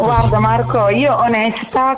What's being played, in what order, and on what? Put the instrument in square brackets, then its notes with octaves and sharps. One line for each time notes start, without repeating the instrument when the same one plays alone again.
[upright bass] B2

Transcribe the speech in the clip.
così. guarda Marco, io onesta